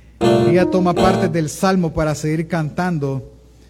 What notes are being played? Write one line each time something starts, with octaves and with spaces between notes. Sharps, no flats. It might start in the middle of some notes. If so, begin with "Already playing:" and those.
C2 A#2 A3 D4 F4
F4
D#4
F4
A#2 A3 D4 G4